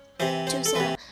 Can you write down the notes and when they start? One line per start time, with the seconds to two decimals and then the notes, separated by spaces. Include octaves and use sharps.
0.20 C3 E3 C5
0.47 C5
0.66 A4
0.75 E3 B4
0.80 C3